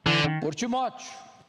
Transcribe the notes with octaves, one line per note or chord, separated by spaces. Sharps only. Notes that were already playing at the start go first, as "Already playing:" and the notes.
D3 E3
D#3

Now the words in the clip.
por Timóteo